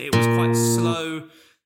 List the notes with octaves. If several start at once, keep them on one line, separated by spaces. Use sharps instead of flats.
A#2